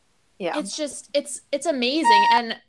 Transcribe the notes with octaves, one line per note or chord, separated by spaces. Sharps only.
A#5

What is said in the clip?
yeah, it's just it's it's amazing. And